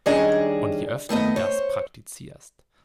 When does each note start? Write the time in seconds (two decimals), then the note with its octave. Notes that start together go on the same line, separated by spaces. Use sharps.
0.06 D#3 G3 C#4 D4 G#4 D#5
1.09 D#3 A3 B3 D#5
1.36 C5 C#5